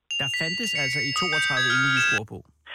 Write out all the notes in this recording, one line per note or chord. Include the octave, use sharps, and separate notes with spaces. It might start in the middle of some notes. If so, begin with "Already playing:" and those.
F7
B6
F7
C#7
C#7
D#6
G6
G#6
F6
E7